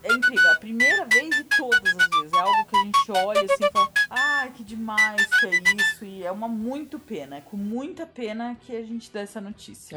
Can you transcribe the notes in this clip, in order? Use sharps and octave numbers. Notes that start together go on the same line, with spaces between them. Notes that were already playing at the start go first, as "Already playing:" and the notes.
F6
F#6
F#6
B6
A6
B6
A6
G#6
F#6
G#6
F#6
D6
C#6
B5
A5
B5
C#6
F#5
D5
C#5
D5
C#6
G#6
A6
B6
A6
F#6
G#6
B6
B6
A6